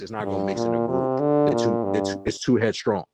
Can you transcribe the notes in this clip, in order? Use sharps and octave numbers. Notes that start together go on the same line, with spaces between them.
G2
A#2
C3
D3
A#2
G2